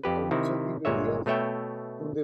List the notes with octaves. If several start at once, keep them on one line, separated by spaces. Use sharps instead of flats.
F2 G4 B4
C3 D#3 E4
G1 A#2 G#3 C#5 E5
B2 A3 C#5 E5 G5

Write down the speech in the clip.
hay muchas librerías donde